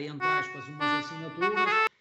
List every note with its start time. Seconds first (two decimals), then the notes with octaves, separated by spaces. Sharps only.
0.21 F#4
0.81 D4
1.42 F#4
1.57 F#4
1.66 G#4
1.72 A4